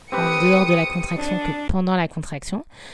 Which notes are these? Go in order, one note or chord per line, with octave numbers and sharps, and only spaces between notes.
C4 G4 B4 D#6 C#7
D4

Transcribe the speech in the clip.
en dehors de la contraction que pendant la contraction.